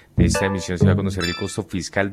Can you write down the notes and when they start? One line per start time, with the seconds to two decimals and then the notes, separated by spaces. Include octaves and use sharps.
0.18 B1 F2 A2
0.34 B4 D5 G#5 A5
0.81 G2 D3 G#3
1.21 E6 A6 D7